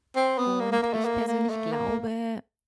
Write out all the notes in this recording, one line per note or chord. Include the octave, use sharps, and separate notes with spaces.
C4
B3
A#3
A#3
A#3
A3
A#3
A#3
A3
A#3